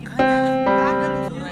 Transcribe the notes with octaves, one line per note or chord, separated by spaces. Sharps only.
C4
G3